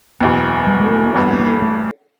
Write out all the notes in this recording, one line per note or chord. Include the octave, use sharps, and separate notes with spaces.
F#1 E2 B2 B3
G3
G#3
A3
A#3
A1 G2 E3 B3
B3
A#3
A3